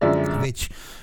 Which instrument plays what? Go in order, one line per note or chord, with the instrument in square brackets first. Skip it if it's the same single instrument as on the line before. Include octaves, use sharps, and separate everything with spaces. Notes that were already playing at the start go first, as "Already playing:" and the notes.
[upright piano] F#2 D3 F3 G#3 D5 E5